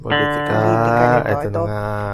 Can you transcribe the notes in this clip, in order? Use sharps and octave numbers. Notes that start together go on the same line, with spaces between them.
D3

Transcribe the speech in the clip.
Politika. Political ito, Ito na nga.